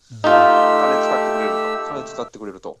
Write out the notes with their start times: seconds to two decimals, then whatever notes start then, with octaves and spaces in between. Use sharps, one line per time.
0.24 A3 D#4 F4 G4 E6